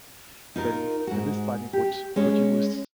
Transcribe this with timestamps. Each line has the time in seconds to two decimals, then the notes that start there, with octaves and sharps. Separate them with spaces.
0.56 D#4 F4 A#4
1.07 G#2 F#4
1.73 G4
2.16 G#3 C#4 G#4 C#5